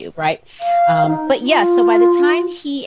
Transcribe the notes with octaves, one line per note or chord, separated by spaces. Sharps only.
F5
D#4
F4